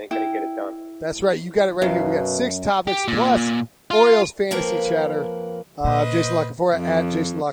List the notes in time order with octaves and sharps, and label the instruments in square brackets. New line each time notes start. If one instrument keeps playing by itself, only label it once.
[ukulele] E4 G5
[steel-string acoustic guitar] F#2 [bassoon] B2 [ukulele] F5
[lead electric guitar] G4
A#2
F4
[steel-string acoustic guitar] F2 F3 A#3 A#4 B4 G5
[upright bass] A#2 [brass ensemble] B4 C5 D#5
[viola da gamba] F2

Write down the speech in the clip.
ain't going to get it done. That's right. You got it right here. We got six topics plus Orioles fantasy chatter. Uh, Jason La Canfora at Jason La